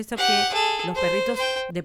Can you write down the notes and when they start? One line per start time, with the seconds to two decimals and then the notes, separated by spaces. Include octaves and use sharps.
0.17 G4 F#5
0.51 G#4 A4
0.95 C5
1.36 C5 G5